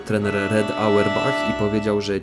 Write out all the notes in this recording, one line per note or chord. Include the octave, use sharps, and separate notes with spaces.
D4 E5